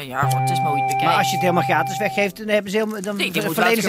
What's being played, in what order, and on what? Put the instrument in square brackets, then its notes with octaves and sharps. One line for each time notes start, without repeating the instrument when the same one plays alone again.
[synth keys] C3 [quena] G5